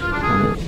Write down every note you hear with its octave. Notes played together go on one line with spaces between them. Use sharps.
F4
D4
G#4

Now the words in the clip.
あの